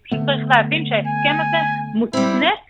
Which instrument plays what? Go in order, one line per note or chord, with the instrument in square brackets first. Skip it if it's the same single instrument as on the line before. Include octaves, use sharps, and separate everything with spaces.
[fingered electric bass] D3 A3 B3
[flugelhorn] G#5
[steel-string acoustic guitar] G3 C4 [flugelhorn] E4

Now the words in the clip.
פשוט צריך להבין שההסכם הזה מותנה